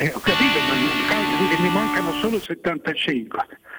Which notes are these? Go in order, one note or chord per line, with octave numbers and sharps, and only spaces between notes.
D4 F#4